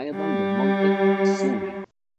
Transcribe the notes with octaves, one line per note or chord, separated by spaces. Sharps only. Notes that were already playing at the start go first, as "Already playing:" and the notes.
G3